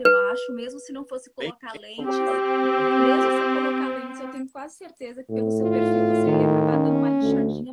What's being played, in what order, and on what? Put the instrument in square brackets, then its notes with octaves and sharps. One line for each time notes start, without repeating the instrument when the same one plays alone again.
[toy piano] B4
[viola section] C4 [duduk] G4
[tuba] A2
[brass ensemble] G#1 F4
[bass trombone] D#3
[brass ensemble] C#4
[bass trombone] D2 [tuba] A3